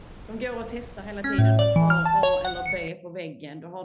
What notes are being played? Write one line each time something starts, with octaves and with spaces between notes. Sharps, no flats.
C#4
A2
D5
E3
F6
A5
C#5
F#5
C#7